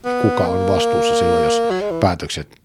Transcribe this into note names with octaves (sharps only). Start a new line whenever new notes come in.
B3
A#3
F#3
G#3
E3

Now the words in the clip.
niin kuka on vastuussa silloin, jos päätökset